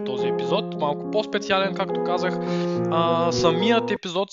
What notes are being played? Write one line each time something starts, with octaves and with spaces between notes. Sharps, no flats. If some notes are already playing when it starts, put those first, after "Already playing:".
Already playing: G#3
F3 G#4
G#4
F3
G#3
C#4
G#3
F3
B3 G#4
F3
F3
A#2
B3
A#2 F#4
G#4
B3 A#4